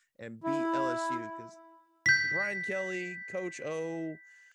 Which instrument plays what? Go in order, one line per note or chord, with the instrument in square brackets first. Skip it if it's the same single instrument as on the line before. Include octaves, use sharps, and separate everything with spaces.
[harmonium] E4
[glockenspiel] G6 B6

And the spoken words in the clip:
and beat LSU, because Brian Kelly, Coach O,